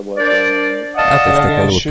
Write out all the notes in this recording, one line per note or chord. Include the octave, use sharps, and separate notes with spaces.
D4 A#4 C5 D5
D5 D#5 F5 F#5 A5 D#6